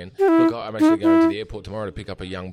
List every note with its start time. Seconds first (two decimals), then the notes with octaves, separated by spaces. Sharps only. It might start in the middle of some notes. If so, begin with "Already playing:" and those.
0.19 G4
0.28 E4
0.80 D#4
0.89 E4
1.03 E4